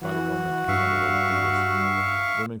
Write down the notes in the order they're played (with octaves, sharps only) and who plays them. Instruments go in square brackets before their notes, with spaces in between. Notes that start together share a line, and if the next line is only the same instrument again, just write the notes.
[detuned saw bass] E3 [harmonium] F#4 F#5
[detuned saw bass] G2 [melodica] E5 F5 C#6